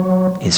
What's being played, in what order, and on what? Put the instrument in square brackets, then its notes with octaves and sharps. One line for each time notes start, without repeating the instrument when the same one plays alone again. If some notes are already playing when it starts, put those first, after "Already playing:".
Already playing: [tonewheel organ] F#3